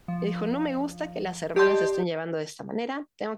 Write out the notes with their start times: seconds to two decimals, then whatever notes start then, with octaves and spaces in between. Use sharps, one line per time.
0.08 F3
1.56 G4 D5 D#5 A5 C6 G6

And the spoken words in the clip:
Y dijo, no me gusta que las hermanas se estén llevando de esta manera, tengo